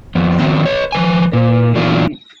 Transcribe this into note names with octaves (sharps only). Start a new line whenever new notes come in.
F2 B3
D#3 F3 F#3 B3 C4
B4 C#5
F3 B4 G#5
A#2
A#2 E3 F#3 B3 D4 F4